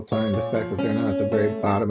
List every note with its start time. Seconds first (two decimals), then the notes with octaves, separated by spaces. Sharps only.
0.12 C#5
0.34 A#2
0.54 F3
0.79 C#4
1.32 A3
1.66 A5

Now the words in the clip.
time. The fact that they're not at the very bottom